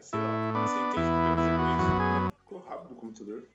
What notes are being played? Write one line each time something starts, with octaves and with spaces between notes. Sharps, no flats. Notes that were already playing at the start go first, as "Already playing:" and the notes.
A2 E4
B3 D4
E2 E4
B3 E4
F#4
F#2 F#4
G#4